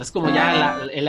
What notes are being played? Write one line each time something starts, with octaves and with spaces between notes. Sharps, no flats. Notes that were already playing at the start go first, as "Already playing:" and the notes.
F3 C4 F4 C#5
D4 G#5
D5 F#5 C6
D5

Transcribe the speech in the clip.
Es como ya el